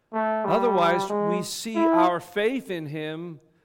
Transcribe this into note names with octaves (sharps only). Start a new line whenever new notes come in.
A3
G3
G#3
E4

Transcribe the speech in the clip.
Otherwise, we see our faith in him